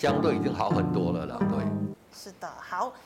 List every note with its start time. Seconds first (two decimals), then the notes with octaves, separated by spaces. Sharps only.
0.07 G#1 F#2 A2 D3
0.71 F#2 B2 D3 F3
1.41 G#2 D#3 G3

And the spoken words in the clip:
相对已经好很多了啦，对。是的，好。